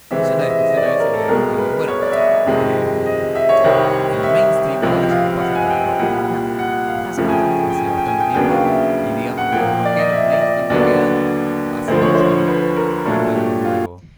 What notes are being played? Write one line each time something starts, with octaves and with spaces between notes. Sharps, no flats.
C3 E3 G#3 C4 E5
D#5
E5
D#5
D#5
D5
C#5
A#4
A4
C2 B2 G#3 A#4
B4
C#5
D5
E5
D#5
F2 C3 D#3 G#3
D#5
E5
C#5
C2 C3 D#3 G3 C4
E5
C#2 C3 F3
F5
F#5
G#5
G5
C2 A#2 G3 F#5
F#5
F5
F2 C#3 F3 A3
G#5
G5
G5
G#5
G5
G#5
G5
D#2 C#3 F#3 B3 D4 G5
F5
E5
F#5
A#2 F3 A#3 G5
D5
D#5
E5
D5
D#5
D#2 D3 F#3 B3 D5
D2 D3 F3 C5
C#5
C5
B4
A#4
A#2 F#3 A3 D4 A4
G4
F4